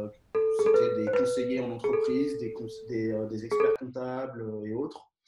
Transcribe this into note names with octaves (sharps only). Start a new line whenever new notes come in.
A4
G#4
A4
B4
C5
B4
G#4
A4
G#4
A4